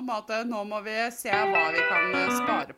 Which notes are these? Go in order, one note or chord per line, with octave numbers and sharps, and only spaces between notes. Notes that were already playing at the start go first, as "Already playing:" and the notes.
G4
E5
B4
D5
C#4
B3
D#4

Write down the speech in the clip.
om at nå må vi se hva vi kan spare